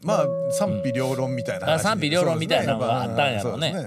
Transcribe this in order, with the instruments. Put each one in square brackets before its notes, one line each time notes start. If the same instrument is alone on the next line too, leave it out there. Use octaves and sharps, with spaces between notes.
[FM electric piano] E3 C#5